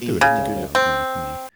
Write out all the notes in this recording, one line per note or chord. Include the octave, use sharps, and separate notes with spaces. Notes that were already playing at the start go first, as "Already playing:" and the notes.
C#3
C4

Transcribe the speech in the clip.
niin, Niin, kyllä. Niin, niin.